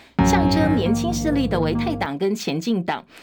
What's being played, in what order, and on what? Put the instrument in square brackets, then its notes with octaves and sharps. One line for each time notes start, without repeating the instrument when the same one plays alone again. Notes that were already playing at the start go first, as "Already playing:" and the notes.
[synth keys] A#1 [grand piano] F#2
[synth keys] G#2
D#3
A#3
A#1
G#2
D#3
A#3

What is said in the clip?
象征年轻势力的维泰党跟前进党